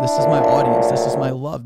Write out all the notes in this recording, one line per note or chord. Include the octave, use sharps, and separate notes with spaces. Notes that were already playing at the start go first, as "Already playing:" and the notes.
Already playing: D4 E4
A#1 A#2 F#3 A3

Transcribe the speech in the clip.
This is my audience. This is my love.